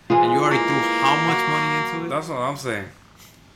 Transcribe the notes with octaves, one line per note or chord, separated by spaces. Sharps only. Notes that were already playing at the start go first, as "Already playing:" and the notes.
E3 G#3 F4 G#4
A#3
F#3 F#4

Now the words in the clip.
and you already threw how much money into it? That's what I'm saying.